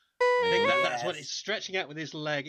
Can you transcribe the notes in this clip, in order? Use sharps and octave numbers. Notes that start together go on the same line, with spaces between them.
B4
A#4
C#5